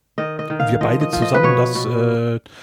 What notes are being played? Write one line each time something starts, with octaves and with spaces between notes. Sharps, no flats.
D#3 D#5
D#5
D#3
F5
F3 D#5
D#5
F3
D#5
B4
B2 C#5
B2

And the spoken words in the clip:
Wir beide zusammen, das, äh,